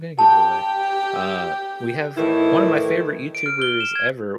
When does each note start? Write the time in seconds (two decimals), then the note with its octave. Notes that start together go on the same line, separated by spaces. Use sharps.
0.19 G4 G5 A5
2.17 A2 D#3 E3 E4
3.35 D7
3.46 F6
3.62 G7
3.80 E7
3.96 G#6